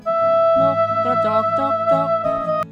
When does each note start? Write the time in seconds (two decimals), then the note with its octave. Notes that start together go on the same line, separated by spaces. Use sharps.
0.07 E5
2.24 D#5
2.47 D#5